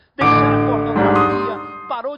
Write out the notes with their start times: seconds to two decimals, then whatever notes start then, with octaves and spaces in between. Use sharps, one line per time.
0.21 A1 D3 D6 D7
0.96 G#2 G3 D4
1.15 C6 D#6